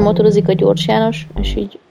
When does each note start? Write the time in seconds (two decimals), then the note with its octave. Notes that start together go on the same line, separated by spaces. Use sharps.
0.01 D#3 F3
1.36 G1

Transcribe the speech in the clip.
motorozik a Gyors János, és így